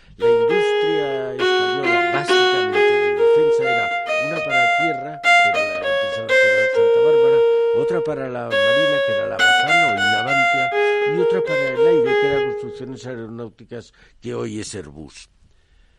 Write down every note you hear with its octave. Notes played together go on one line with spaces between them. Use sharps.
A#4
G#4
F#4
F4
F#4
G#4
A#4
F5
D#5
F5
F5
D#5
C#5
C5
A#4
C#5
F#5
F5
F#5
F5
G#4
A#4
C5
A#4
G#4